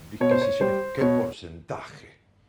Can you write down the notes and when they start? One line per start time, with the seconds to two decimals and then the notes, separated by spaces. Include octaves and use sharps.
0.20 B2 C#5
0.31 C5
0.42 C#5
0.61 G3 C5
1.01 B2 C#5